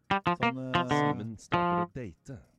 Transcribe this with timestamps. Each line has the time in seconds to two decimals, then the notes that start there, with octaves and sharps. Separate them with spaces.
0.11 G3
0.27 F3
0.43 A#3
0.75 F3
0.91 D3
1.54 F3